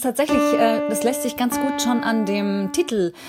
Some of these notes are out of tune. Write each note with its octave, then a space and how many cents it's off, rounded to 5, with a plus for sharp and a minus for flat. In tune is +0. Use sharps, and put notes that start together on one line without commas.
D4 +0
D4 -35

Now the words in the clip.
tatsächlich, äh, das lässt sich ganz gut schon an dem Titel